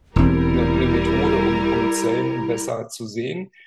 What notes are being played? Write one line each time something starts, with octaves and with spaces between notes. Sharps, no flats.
E1 G3 C4 E4 A#4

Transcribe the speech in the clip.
eine, eine Methode, um, um Zellen besser zu sehen.